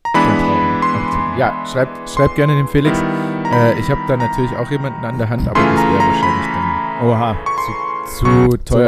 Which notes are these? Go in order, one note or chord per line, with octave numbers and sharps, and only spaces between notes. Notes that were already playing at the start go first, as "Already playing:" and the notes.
A#5
E3 G#3 B3 D4 B5
C6
C6
D#3 G3 B3 E4
A#5
B5
A#5
C#3 E3 A3 C#4 F4 C6
A#5
A#5
B5
C#6
C6
C#3 F#3 C#6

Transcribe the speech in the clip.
gern schreiben. Okay. Ja, schreibt, schreibt gerne dem Felix. Äh, ich habe da natürlich auch jemanden an der Hand, aber das wäre wahrscheinlich dann Oha. zu teuer.